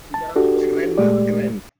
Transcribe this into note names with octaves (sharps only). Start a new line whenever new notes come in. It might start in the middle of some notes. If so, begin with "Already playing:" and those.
A5
D4 F#4 G4 A4
A#2 G#3 A3 G4 D5